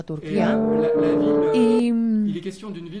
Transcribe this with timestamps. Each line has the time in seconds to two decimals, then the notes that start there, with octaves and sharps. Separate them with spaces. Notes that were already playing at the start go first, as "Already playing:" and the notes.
0.35 G2 D3 A3
0.65 A#4
0.95 C#3 F3 A3 D4
1.25 A4